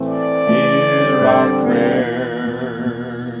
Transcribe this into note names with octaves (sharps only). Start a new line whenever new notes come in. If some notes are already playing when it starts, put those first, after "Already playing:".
Already playing: E3 A3 C4
D5
D3 G3 C4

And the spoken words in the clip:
Hear our prayers.